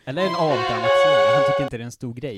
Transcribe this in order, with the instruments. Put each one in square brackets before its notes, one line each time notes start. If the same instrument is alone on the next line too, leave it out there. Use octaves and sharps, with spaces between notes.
[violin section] E4 C6
F4 F#4 C5
[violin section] G#4 F#5 [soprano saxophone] C#5